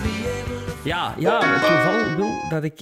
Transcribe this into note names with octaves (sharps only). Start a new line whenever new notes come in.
F4 A#4 D#5
E2 C#4 F4 F#4
D#4 C5 D6 D#6
G#5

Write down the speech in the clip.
Ja, ja, het toeval wil dat ik...